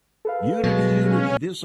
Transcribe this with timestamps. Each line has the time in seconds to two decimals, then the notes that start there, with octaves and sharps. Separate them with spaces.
0.25 A4 B4 F5
0.64 B2 F#3 G#3
0.98 C#4